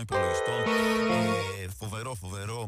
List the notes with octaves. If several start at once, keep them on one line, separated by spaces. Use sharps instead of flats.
G4 A4 B4 C5 D#5
A3 A#4 C#6 D#7
F3